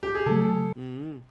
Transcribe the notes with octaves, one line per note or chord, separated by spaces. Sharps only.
G4
G#4
C#3 F#3 A3 A4